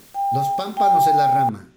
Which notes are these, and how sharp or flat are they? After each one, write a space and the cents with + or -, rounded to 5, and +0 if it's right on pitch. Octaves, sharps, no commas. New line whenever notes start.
G5 +25
G5 +30